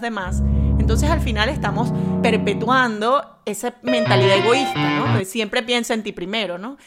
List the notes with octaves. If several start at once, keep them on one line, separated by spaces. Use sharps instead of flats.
G#1 C#2 B2
F#2 C3 D#3 A3
D#5
B2
G3
F4
G5
D3
A#2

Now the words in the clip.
demás, entonces al final estamos perpetuando esa mentalidad egoísta, ¿no? De siempre piensa en ti primero, ¿no?